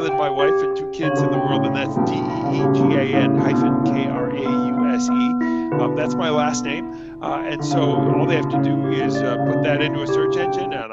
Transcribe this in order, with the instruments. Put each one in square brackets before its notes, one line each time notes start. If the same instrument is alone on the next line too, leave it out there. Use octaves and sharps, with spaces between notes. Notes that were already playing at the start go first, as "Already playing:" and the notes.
Already playing: [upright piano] C#3 [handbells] G4
[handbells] G5
G4
G4
[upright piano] D3 [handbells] C#5
[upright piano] C#3
B2 D3
[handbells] G5
[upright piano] A2 C#3
[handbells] E4
[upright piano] A2
[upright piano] G2 B2 [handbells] G5
[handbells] E4
[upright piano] C#3
B2
[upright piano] A2 C#3 [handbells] G4
[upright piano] G2
[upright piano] A2 [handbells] B3
[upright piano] A2 C#3
[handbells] E4
[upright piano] B2 D3
[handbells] B3
[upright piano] A2 C#3
[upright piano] A2 C#3 [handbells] B3
[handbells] B4
B3
B3
B3
E4
[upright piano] B2 D3 [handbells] B4
[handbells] B3
B3
E4
E4
E4
[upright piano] D3 [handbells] E4
[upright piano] C#3
B2
[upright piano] A2 C#3 [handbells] G4
[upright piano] B2 D3
[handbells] E4
[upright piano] A2 C#3 [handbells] E4
[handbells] G4
[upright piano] A2 C#3
[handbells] D5
[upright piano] C#3
[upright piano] B2 D3 [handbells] D5
[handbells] E4
G4
G5